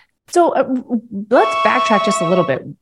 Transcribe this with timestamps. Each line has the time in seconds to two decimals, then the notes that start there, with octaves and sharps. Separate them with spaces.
1.35 E5 C#6